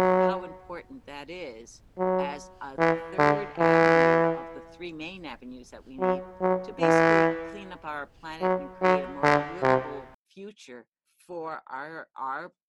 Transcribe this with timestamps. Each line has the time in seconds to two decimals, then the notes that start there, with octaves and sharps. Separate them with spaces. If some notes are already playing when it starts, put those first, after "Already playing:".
Already playing: F#3
1.98 F#3
2.79 E3
3.19 D3
3.59 E3
6.00 F#3
6.41 F#3
6.81 E3
8.42 F#3
8.82 F#3
9.23 D3
9.62 C3